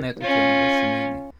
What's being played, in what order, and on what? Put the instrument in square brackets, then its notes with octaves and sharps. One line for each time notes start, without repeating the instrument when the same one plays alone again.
[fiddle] C#4 F4